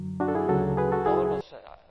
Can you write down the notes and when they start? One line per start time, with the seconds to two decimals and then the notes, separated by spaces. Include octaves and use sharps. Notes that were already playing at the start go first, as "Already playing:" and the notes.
Already playing: F#2 D3 F#3
0.20 D4 F#4
0.28 A4
0.35 E4 G#4
0.49 D2 C#3 F#3 F#4 A4
0.77 G#4 B4
0.92 F#4 A4
1.06 E4 G#4